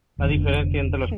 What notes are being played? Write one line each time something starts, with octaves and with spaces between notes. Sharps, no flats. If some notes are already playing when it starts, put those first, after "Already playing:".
F1 E2 D3